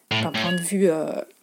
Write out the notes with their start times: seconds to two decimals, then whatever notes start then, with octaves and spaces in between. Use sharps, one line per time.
0.12 A2
0.35 A2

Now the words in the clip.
d'un point de vue